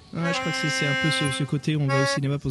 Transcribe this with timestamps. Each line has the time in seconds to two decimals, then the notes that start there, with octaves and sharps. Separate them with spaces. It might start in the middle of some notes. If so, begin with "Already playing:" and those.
0.23 C#4
0.34 C4
1.89 C#4